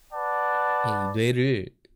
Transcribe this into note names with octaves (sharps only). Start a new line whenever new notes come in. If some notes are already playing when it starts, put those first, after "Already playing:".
B4 D5 F#5 A5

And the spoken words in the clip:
예, 이 뇌를